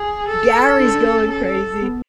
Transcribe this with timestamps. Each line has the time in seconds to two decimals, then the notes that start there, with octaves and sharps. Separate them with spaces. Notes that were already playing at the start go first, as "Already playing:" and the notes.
Already playing: G#4
0.28 A4
0.79 D4
0.87 C#4
0.94 D4
1.05 C#4
1.31 A4
1.82 B3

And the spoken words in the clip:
Gary's going crazy.